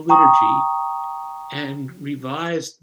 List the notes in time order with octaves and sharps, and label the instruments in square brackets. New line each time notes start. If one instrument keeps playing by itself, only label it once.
[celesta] G5 A#5 C#6 D#6